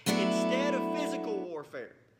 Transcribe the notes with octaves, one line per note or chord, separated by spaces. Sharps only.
F#3 A3 B3 D4 E4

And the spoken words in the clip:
instead of physical warfare